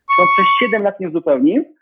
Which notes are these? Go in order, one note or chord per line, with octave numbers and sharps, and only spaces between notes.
C#6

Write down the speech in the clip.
on przez 7 lat nie uzupełnił.